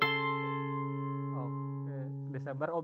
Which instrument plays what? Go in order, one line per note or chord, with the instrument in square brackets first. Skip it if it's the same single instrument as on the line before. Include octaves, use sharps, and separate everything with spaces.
[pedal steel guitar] C#3 A4 E6 [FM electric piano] C6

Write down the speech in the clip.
lah. Gitu. Oke, Desember. Oh,